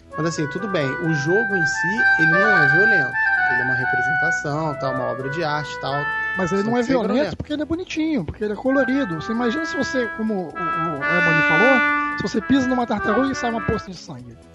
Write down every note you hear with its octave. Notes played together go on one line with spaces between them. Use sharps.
C#5
B4
G4
B4
G5
G5
G5
A5
G5
G5
D5
F#5
G5
G5
A5
G5
F#5
A5
G5
F#5
E5
E5
D5
C#5
B4
B4
A4
G5
A4
G4
E4
E4
D4
E4
G4
F#4
D4
E4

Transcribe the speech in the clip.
Mas assim, tudo bem, o jogo em si, ele não é violento. Ele é uma representação, tal, uma obra de arte, tal. Mas ele não é violento problema. porque ele é bonitinho, porque ele é colorido. Você imagina se você, como o, o Ebony falou, se você pisa numa tartaruga e sai uma poça de sangue.